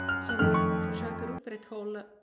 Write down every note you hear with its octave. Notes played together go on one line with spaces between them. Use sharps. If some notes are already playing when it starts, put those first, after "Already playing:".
Already playing: F#2 F#6
F6
F#6
F2 D#3 A3 F6
C#6